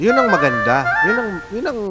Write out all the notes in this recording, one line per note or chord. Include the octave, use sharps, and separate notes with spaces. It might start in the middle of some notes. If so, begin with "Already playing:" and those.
F5
E5
C5
D5
F5
G5
A5
A#4